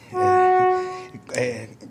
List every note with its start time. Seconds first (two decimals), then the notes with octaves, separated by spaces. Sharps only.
0.15 F#4